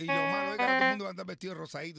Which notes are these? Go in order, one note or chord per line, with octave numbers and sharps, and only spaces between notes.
C#4
B3
C4
C4